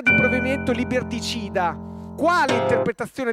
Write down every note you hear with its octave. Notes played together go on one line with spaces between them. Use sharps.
F1 F#6 D7
G#2 C3 F3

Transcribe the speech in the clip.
di provvedimento liberticida, quale interpretazione